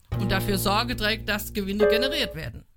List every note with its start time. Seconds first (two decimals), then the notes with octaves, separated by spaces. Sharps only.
0.12 A#1 A#2
1.80 G#4 C5 D5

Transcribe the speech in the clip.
Und dafür Sorge trägt, dass Gewinne generiert werden.